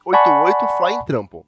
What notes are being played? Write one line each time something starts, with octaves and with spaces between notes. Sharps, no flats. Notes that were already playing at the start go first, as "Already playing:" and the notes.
D5 F#5 G#5 A5 B5 C#6